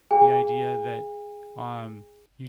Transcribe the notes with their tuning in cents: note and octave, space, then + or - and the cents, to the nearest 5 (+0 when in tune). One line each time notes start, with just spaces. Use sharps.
G#4 +0 F5 +0 G#5 -45